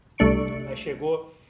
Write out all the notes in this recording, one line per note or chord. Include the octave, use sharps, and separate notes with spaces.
C2 A3 D4 C#6 D7